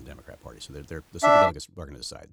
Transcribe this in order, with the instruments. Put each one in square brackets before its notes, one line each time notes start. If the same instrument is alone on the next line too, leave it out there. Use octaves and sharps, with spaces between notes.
[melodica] D4 [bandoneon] E5